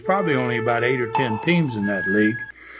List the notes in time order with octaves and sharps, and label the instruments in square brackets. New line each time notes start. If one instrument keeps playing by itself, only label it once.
[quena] A4
[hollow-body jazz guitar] A5
[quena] G#6